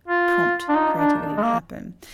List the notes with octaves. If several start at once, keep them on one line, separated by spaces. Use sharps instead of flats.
F4
D4
D#4
D4
G#3
A#3